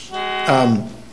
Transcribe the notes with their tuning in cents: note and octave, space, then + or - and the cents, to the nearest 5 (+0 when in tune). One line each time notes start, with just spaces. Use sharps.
G#3 +0 F#4 +35